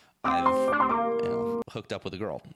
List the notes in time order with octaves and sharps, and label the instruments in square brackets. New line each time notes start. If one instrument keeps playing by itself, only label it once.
[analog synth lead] C4 [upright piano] D6
[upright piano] C6
D6
[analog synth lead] D4
[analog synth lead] C4 [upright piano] C6
[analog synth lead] A#3 [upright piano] D6